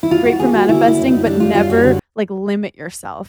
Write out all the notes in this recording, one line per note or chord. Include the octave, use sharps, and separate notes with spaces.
E4
F#3 F4
F#4
A#3 G#4
F#4
D3 E4
E4
F#2
D#4
G3 D4
F4
F#2 F4
F#4
D3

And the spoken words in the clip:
great for manifesting, but never like limit yourself.